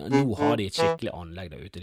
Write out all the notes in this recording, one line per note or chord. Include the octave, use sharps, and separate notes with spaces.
C#3
D3
E3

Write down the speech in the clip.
Nå har de et skikkelig anlegg der ute.